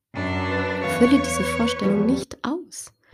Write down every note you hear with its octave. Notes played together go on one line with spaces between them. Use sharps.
F#2 D4
B4
E2 C#5 F5
E2 F3 G3